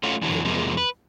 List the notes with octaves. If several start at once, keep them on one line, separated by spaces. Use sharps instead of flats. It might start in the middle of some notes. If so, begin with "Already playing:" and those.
A3 C#4 F4 F#4
E2 D3 E3 F#3
C3 F3 G#3 A#3
B4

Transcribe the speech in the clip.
him on